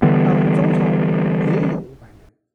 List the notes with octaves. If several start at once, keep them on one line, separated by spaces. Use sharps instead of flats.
D3 E3 G3 B3